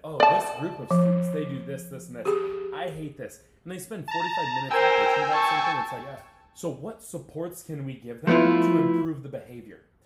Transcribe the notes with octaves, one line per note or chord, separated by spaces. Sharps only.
D5 A5
F3
G4 G#4
A5 A#5
A#4 C5 G5 G#5 E6
A5 C#6
F3 A3 B3 E4 F4